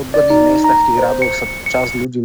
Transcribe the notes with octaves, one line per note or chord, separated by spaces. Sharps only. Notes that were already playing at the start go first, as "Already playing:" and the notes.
D5
D#4
A#5
C5
C#7
C#7